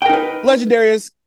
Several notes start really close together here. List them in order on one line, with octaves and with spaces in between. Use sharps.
G5 A#4 D#4 B4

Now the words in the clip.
Legendarius,